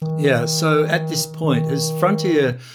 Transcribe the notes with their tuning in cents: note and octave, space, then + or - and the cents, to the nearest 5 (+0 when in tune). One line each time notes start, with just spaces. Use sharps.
D#3 +35
D#3 +30